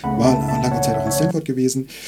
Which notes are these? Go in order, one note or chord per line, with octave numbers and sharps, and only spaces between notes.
C#2 C#3 A3 C#4 F#5 B5
E5 A5
E5 A5
C#5 F#5
E5
C#5